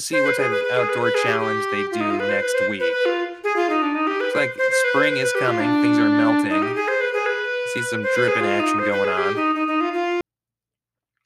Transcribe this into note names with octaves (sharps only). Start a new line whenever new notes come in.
C5
B4
G#4
B4
B4
G#4
B4
B4
G#4
G4
G4
F4
D#4
F4
B4
C5
B4
C5
B4
B4
F4
G#4
F4
D#4
D4
D#4
G4
B4
C5
C5
C5
B4
C5
B4
B4
G4
F4
D4
D#4
G4
G#4
C5
B4
G#4
B4
C5
B4
G#4
F4
D#4
C5
B4
G#4
G4
D#4
D#4
D#4
F4
F4